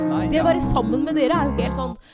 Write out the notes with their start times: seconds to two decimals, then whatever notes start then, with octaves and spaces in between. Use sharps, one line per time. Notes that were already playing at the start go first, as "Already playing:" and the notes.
Already playing: F3 D#4
0.16 C2
0.39 C3 C#4
0.63 C2
0.87 D#3
1.10 D#3
1.34 C#2
1.57 F3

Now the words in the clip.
Nei, det å være sammen med dere er jo helt sånn